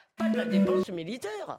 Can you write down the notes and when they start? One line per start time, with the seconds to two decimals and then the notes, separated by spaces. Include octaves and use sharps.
0.19 A3
0.35 B4
0.50 G3
0.67 F#4